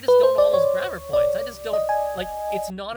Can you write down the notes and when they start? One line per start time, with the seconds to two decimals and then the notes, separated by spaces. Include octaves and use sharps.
0.08 B4
0.23 C5
0.38 D5
0.54 C#5
1.13 D5
1.73 D#5
1.89 G#5